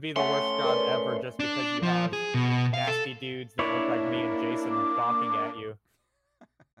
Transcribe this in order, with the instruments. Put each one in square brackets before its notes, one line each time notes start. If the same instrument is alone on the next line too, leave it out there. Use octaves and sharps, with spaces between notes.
[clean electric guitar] A3 C#4 [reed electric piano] E5 F#5 [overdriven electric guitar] C6
[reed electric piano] A#4 B4 D5
[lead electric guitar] D4
F3
G#4
B2
F5
A4
[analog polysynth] A#3 D4 [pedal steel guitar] E4 C#5 D5
[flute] D6